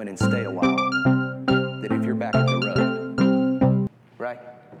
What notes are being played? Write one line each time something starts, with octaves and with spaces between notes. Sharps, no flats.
A2 G3 C4 F6
C3 G3 C4 D6
D6
F6
C3 G3 C4
C3 G3 C4 F6
A2 A3 C4
C3 A3 C4 F6
D6
F6
C3 A3 C4 F6
C3 G3 C4 F6
C3 G3 C4